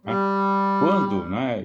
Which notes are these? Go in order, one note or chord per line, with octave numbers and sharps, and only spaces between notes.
G3